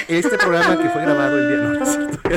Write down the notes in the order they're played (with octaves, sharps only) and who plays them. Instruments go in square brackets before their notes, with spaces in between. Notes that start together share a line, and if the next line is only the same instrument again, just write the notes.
[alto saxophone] B4
E4
F4
D4
C4
D4